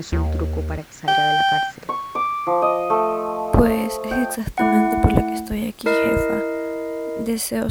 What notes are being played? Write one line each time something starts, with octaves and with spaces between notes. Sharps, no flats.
D#2
G5
C#6
D6
F3
D#5
A3
G5
A3 E4 F#5
E4 A#4 D#5 C7